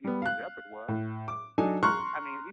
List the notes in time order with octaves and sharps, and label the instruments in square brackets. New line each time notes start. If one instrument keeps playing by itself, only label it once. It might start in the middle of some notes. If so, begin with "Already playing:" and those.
[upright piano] G3 B3
F5 F#6
A2
D6
F#3 D4 D#4 A4 G#5
A#5 C6 C#6 F6 F#6